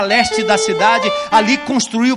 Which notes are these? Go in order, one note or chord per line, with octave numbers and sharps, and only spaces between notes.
F#5
A4
C5
D5
D4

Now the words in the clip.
leste da cidade, ali construiu